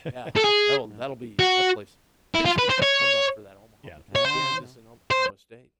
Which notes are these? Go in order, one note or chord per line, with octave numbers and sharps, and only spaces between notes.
A4
G#4
F#4
E4
F4
B4
C5
C#5
C#5
C5
C5